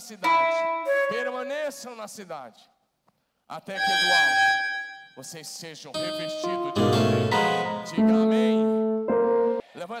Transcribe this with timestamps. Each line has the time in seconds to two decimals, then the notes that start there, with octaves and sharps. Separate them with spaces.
0.24 E4
0.86 C#5
3.77 G5 G#6
5.94 D#4
6.44 F4
6.76 G#2 B2 G3 G#3 A#3
6.93 A3 C#4 F5
7.32 F3 G#3 B3 A#5 B5 B6
7.97 A3
9.08 A#3 C5